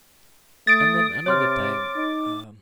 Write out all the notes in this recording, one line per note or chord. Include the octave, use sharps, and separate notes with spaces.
A3 D#6 A6 D7
C3 C#5 C6 D6 F6
D#4